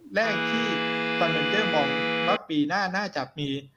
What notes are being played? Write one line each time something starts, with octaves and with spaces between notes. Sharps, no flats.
E3 A#3 E4 G#4 B4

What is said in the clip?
แรกที่ฟันเมนเจอร์มองว่าปีหน้าน่าจะมี